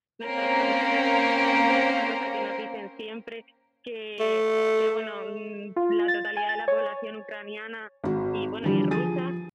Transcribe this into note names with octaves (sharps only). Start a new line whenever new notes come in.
A#3 C4 C#4 A#4 C5
A3
F4
A6
G#5
A6
C#5
G#1 F#4
D3 E3 F3 G3 G4
F3 G#4 A6 D#7